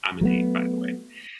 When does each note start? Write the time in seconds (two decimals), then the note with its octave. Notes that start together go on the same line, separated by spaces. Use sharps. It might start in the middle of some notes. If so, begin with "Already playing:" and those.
0.21 F#3 A3 B3